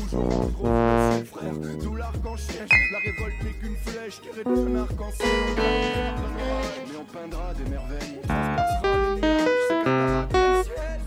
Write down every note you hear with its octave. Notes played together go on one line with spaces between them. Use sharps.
B1
A#2
D#2
B6 C7 D#7
B3 F#4
G#3 A#3 B4
D3 A3 B3
C4
D2
F5
G4
D#4
B4
E4
C3
F#4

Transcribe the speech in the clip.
Rouge, orange, rose, bleu, ciel, frère, d'où l'arc en siège. La révolte n'est qu'une flèche tirée d'un arc-en-ciel. On plane au cœur d'un orage, Mais on peindra des merveilles. On transpercera les nuages, ces cataractes du ciel.